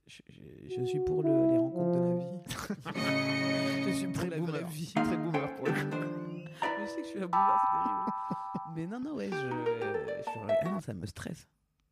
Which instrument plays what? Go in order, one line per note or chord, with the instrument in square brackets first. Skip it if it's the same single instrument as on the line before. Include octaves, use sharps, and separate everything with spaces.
[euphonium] F#4
E4
F3
[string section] A2 C#3 F#3 D#5 C#7
[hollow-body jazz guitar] D#3 A#3 D#4 G#4 F5 C6
C#4 A4 C5 G5
D3 F#3 G3 B3 G4 A4
D#3 F3 D4 C5
E4 B4 D5 A#5
[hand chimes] G5 A5 B5 D6 E6
[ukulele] G4
D#4
A#4
G4
A4
D5
A5
E5
F#4